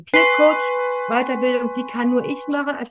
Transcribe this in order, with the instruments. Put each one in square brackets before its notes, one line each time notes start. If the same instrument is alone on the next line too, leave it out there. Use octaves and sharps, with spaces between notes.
[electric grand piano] B4 [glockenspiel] G#5 C6 C#6 [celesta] B6 C7